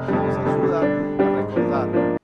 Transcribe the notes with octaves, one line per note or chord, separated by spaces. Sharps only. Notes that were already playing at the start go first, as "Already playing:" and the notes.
Already playing: F1
F2 D3 G3
F1
F2 D3 G3
D3
G3 D4 G4
D3
G3 D4 G4
G#2
F3 A#3 D4
G#2
F3 A#3 D4